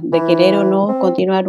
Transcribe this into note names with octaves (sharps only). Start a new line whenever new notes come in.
E3
C4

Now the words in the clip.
de querer o no continuar